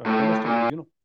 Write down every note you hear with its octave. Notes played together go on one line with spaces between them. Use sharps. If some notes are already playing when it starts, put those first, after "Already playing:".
A2
A#2